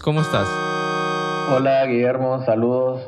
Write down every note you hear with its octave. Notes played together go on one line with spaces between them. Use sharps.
D#3 F#3 C#6 D#6 G6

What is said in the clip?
¿Cómo estás? Hola Guillermo, saludos.